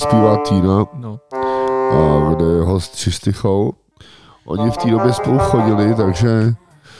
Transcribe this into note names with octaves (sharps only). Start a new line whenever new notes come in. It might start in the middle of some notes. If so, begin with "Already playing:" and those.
Already playing: D3
C3
D3
F3
G3
G#3
G3
F3
D3
C3